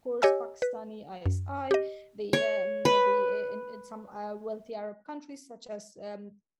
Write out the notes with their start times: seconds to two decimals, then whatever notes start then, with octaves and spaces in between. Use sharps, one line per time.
0.22 G4 C#5 D#5 G#5 E6
0.62 B4
1.26 F#2
1.71 G4 D#5
2.33 C#5
2.85 B4